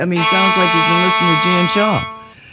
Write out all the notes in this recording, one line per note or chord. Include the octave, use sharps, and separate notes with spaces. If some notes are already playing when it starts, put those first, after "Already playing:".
A3 C#6